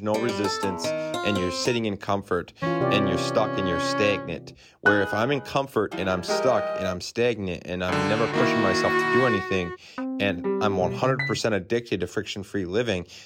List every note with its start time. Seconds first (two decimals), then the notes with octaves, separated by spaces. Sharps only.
0.14 G3
0.29 G3
0.44 A4
0.63 E2
0.84 D#3
1.14 F4
1.35 C4
1.65 A#4
2.62 E3 C#4 F4
2.81 C3 G4 D5
4.86 G2 D#4 G#4 F#6
5.91 F3 G3 E4
6.28 G#3 G4 A#4 D#5
7.89 C#2 D3
8.33 D#3 A#3 E4 F#4
9.98 C4
10.44 G3
10.81 B2
11.02 C#3
11.19 B6